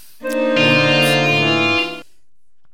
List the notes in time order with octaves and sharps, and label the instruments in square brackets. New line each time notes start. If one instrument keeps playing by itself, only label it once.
[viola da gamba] A#3 D4 D#4 [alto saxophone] C5
[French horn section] D3 [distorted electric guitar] F4
[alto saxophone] E3